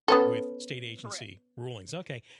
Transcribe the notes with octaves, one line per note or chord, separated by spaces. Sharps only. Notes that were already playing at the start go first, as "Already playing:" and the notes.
B3 C#4 A4